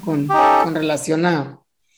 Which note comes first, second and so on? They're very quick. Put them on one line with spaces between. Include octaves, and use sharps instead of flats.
G4 D#4 C#4 A4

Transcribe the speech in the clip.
Con, con relación a,